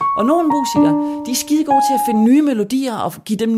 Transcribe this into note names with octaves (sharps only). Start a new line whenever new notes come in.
C#6
A#5
D4
G#5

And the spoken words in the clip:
Og nogle musikere, de er skide gode til at finde nye melodier og give dem